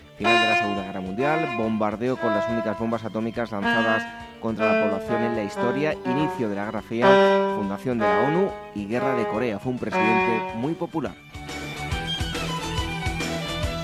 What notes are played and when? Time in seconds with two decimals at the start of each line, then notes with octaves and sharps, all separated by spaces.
0.24 F4
1.20 F4
2.18 E4
3.63 A#3
4.60 A3
5.08 G#3
5.57 G3
6.05 F#3
7.02 G3
7.99 G#3
8.96 G#3
9.93 F#3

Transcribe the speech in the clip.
final de la Segunda Guerra Mundial, bombardeo con las únicas bombas atómicas lanzadas contra la población en la historia, inicio de la Guerra Fría, fundación de la ONU y Guerra de Corea. Fue un presidente muy popular.